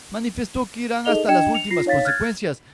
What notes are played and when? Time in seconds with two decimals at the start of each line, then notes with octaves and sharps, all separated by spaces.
1.05 D#4 G#4 A4 D#5 F7 G7
1.28 D4 D#5 G5 G#6 C#7 E7
1.54 C#7 F7
1.71 F4 A#6 C7
1.86 D#4 C#5 F5 A6 B6
2.05 F6 F#6 G#6 A6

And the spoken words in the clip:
manifestó que irán hasta las últimas consecuencias